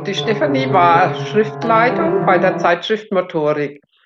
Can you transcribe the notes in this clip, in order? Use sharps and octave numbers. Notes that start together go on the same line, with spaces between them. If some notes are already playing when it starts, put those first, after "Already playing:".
Already playing: D3
D3
C#3
C3
C#3
D3
E3
G3
F#3
F3
F3
E3